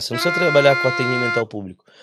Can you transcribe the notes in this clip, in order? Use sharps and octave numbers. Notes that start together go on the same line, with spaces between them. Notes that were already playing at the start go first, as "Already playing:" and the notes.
E4
F4